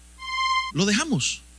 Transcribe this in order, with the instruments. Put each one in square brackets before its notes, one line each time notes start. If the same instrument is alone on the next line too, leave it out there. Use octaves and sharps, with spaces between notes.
[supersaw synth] C6